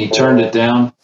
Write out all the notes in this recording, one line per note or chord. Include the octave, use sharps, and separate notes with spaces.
A2